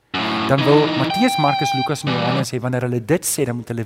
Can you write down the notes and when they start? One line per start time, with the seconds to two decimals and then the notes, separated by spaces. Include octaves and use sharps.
0.14 F#2 A2
0.59 E3 D#4
1.10 G5
2.07 E3 G3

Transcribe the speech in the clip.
dan wil Matteus, Markus, Lukas en Johannes sê wanneer hulle dit sê, dan moet hulle